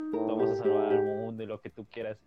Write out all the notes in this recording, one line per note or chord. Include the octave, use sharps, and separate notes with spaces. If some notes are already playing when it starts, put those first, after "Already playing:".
Already playing: D#4
A2 A#4
G4
G#2 G4
G4